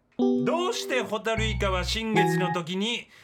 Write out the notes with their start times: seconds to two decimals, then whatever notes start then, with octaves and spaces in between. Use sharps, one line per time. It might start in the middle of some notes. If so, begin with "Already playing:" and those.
0.19 B3 G4
1.37 B1 C#7
2.14 E3 F#4 G#5 A#6